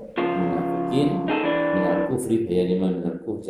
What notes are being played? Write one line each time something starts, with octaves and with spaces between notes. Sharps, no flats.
C#3 F3 F4
D#4 G#4 A4
E3 D4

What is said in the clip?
munafikin. Minal kufri bayani minal kufri.